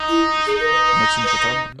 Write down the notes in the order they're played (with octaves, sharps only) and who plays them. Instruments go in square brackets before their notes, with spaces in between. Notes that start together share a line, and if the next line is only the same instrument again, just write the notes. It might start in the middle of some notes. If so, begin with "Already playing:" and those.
Already playing: [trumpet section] D#4
[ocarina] E4
[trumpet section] D#4 [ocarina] G#4
[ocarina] A#4
B4
[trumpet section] D#4 [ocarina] B4